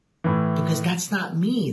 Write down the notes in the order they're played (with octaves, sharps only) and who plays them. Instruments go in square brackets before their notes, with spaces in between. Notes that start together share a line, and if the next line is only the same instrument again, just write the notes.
[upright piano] A2 E3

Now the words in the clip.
Because that's not me.